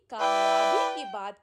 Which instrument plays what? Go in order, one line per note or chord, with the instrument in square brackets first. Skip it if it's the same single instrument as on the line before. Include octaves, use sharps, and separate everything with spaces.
[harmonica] E4 B4 D5 [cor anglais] E5 [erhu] G5